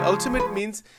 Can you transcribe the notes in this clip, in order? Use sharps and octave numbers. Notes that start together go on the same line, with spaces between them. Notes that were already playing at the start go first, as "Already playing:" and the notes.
Already playing: C#3 F3 G#3
B4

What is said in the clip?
Ultimate means